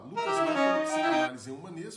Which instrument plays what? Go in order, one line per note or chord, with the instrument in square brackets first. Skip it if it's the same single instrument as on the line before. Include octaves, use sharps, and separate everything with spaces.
[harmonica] A#4 [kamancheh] E5
[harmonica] G4
E4
D#4
[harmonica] C#4 [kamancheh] D#5
[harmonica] D#4
[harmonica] D#4 [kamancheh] G5
[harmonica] E4
D#4